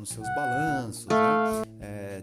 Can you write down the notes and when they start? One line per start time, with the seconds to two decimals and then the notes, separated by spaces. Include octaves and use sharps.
0.22 F#5
1.10 A3 F5